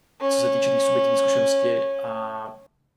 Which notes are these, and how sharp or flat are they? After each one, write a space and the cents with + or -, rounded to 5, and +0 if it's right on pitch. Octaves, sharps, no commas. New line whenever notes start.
C#4 -15